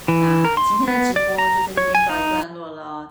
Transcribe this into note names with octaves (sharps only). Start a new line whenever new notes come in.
E3
A#4
C6
B3
D5
A#5
C#5
G#5
D#4